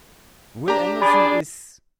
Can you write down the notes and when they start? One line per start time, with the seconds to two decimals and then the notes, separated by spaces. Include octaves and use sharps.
0.68 D4 G4 A#5
1.02 D4 G#4 D5 B5